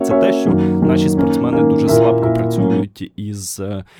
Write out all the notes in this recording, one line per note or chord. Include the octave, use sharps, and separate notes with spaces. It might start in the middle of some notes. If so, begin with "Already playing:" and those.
Already playing: A#3 C#4 F#4 C#5 E5
A#3 C#4 F#4 C#5 E5
F#2 D#3 F#3 A#3
F#2 D#3 F#3 A#3
D#3 A#3 C#4
D#3 A#3 C#4
A#2 A#3 E4 A#4 E5
A#2 A#3 E4 A#4 E5
F#3 A#3 C#4